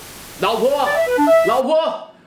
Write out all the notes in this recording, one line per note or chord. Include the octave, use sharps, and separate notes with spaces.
D5
E5
B4
D4
E5